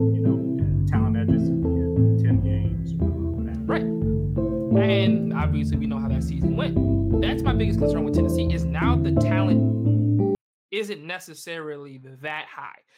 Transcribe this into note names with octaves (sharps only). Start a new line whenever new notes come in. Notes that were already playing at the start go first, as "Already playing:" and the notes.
Already playing: A2 E3 C4 A4
C3 G3 C4 E4
A1 G2 D3
G2 E3 A3
C2 C3 E3 C4 E4
E2 E3 C4 A4
A2 E3 C4
A1 G2 E3 C4
C2 C3 E3
E2 C3 G3 E4
D2 C3 A3
E3 A3 E4 A4
A1 G2 D3
C3 A3 E4 C5
A2 A3 E4 G4 D5
C3 E3 A3
E2 D3 A3
C2 C3 A3
D2 C3 E3
C2 C3 E3 G3 E4
G1 G2 G3 C4 E4
D2 C3 A3 E4 A4
A1 G2 E3 A3 E4
C3 A3 D4 A4 D5
E2 E3 G3 E4 C5
D2 C3 E3
E2 D3 C4 E4
A2 A3 D4 C5 E5
A2 A3 C4 E4
A2 A3 D4
G3 G4